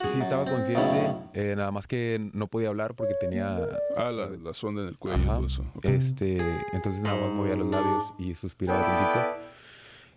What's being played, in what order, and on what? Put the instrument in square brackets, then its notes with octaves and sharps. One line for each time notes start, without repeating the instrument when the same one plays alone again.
[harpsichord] F#4 G#4
F#2
C4
B1 F#2 A2 C#3 E4
[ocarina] C#5
A#3
A#4
D5
[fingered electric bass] C2
C3
[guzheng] G#4
G#2
D4
[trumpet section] B3 E4 A4 B4 D5 G5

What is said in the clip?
y sí estaba consciente, eh, nada más que no podía hablar porque tenía Ah, la, la sonda en el cuello y Ajá. todo eso. Ok. Este, entonces nada más movía los labios y suspiraba tantito.